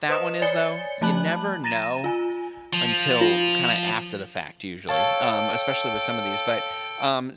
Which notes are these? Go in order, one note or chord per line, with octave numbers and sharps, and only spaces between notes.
B4 C5 D#5 D#6 E7
C#5 D5 G#5 A6 C#7 G7
F3 A3 A5 B5 F#6 F#7
A#5 A6 A#6 D#7 E7
F4 G#5
F3
F4
A4 C#5 F5 G5 A5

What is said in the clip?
that one is though, you never know until kind of after the fact usually, um, especially with some of these. But um,